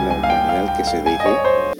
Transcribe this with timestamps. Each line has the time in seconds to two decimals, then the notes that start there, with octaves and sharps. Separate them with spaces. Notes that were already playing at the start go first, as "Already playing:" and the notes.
Already playing: C#2 C#3 G3 G#5
0.10 G#5
0.23 F5
0.30 G5
0.49 F5
0.68 G5
0.87 F5
1.06 G#5
1.20 D#5
1.26 C#5
1.45 C5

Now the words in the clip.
la humanidad que se deje,